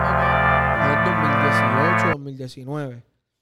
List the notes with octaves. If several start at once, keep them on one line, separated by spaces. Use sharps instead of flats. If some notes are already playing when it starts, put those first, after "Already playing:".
Already playing: D2 C3 F3
D5
A2 F3 A3 D5
D5
C#5